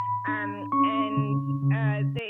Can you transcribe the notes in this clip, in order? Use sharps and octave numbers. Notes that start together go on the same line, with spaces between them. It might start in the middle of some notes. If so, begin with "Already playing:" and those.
Already playing: A2 B5
D4
C#4 C#6
C#3
C#3